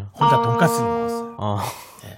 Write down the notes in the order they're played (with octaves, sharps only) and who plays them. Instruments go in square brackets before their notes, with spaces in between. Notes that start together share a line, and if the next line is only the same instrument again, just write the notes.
[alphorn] A#3 [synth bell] A#5 D6